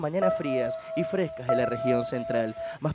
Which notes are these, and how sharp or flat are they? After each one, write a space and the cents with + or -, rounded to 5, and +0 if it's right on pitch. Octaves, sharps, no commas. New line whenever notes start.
E5 -25
E5 +15